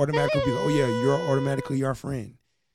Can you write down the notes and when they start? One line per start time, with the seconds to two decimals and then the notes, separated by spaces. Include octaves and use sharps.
0.13 A#4
0.18 B4
0.29 D#5
0.35 C#5
0.44 B4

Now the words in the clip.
automatically be like, oh yeah, you're automatically our friend.